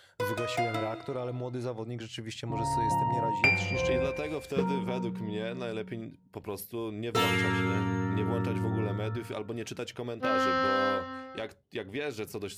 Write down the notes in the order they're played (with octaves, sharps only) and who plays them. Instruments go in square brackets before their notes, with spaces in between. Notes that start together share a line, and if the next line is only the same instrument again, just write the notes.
[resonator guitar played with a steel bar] B4
D#5
F5
E4
[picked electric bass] D1 C#3 [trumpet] A#5
[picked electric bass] G#2 C#3 F3
[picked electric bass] G2 F3 F#3 [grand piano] D7
[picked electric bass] B1 E2 [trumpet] C5
[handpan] F#3 A#4
[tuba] F#2 [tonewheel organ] A2 [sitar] A#3 A4
[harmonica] C4